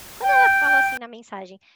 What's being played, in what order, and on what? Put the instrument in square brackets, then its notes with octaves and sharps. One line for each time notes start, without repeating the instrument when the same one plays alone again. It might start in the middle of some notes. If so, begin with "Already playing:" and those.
[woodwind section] G5